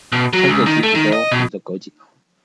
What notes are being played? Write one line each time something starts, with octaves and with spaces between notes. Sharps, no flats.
B2
F#3
C#2
D#3
A3
D#3
D#5
B2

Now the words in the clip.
蛏子鸡子粥也是枸杞，